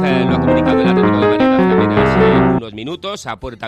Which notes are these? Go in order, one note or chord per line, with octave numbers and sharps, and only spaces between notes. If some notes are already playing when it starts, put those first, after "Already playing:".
Already playing: F#3
C3
E2
D#4 C5
C4
A4
F#3
G#4
G#2
D#4 G#4
C4
F#3
A4
G#2
C2 G#4
F#3 A4
C3